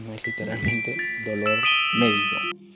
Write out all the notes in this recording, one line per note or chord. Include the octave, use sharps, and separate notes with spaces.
B6
B6 D7
A6
E6 E7
D#6 B6 D7 D#7 G7